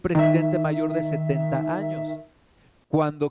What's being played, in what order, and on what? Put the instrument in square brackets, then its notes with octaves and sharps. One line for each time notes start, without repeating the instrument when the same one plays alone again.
[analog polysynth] D#3 E5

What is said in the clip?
presidente mayor de 70 años, cuando